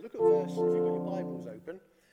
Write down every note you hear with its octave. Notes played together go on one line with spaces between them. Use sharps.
F2 D3 F3 F4 A4
F4 A4